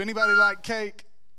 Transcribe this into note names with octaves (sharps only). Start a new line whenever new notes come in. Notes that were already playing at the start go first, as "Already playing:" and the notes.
F6